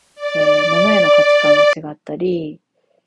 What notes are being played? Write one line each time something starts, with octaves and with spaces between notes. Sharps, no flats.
D5
D5